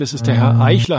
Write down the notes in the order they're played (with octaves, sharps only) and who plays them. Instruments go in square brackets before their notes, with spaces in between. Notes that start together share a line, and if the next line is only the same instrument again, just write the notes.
[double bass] A#2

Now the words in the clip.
Das ist der Herr Eichler.